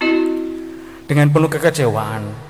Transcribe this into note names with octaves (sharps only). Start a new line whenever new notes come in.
C4 E4 F#4 D#5